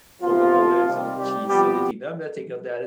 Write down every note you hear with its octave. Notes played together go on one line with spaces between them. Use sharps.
C3 D#3 F3 B3 F4
C3 D#3 G3 C4
G3 G4
C3 F3 G3 B3 G4